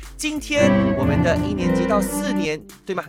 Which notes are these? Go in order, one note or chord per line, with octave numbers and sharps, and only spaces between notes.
G2 B2 C4 E4 G4 C#5
E2 A2 C3 F3 D4
F3 G3 C4 A#4 B4
G3 D4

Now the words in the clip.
今天我们的一年级到四年对吗？